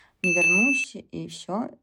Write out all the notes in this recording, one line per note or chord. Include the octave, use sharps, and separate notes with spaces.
E7
E7